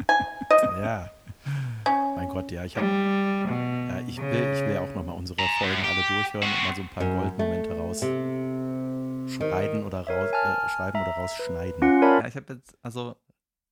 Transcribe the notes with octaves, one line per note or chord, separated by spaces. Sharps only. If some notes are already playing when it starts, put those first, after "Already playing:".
G#5
D#5
C#4
G3
B2
C#3
G#5 A#5
F#2
G4
C4 F#4
F#2
A3
C3
D#3
A#4 C#5 E5
G#5 A5 F6
E5 A#5
B4
C#4 F4 F5 F#5 C6 C#7
A#4 C#5 D5 E5 A5 B5